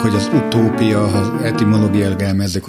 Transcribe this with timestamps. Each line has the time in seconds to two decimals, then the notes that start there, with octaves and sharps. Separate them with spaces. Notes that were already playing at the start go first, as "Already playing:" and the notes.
Already playing: A#3
0.13 D4
0.33 A3
0.53 B2
0.73 C#4
0.94 E3
1.14 A#3
1.34 D#3
1.54 A#3
1.76 D4
1.95 A3